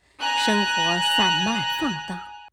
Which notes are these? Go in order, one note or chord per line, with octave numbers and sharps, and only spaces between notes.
G#5 A#5 F#6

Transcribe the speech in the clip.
生活散漫放荡，